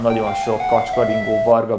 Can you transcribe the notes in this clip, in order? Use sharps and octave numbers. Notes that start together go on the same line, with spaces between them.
G5
F5
G#5
F#5
F5
E5
E5